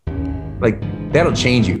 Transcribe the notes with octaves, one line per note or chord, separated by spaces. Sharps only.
D#2 C#4
G#1
G#2 D3 E3 F3
F#1 B1
D#1 F2 A2 B3
G#2 B2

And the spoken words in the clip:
Like that'll change you.